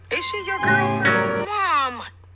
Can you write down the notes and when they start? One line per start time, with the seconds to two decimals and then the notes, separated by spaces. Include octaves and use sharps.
0.14 C6
0.60 A2 C#3 B3 G4 G#5
1.05 F#3 G3 C#4 A#4 D5